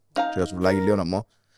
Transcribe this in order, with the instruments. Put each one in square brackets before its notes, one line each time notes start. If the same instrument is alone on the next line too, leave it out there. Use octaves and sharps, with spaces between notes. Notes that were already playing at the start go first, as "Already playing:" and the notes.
[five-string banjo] D#4 F5 A#5
[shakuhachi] A#4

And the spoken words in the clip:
και το σουβλάκι λίγο νομό.